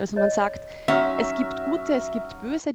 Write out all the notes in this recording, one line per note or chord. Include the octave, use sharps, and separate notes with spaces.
C#5 D#5
F#3 C#4 D#4 F#4 E5 F5